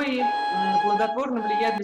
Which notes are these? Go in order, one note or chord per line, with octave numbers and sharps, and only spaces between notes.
G#5
G#5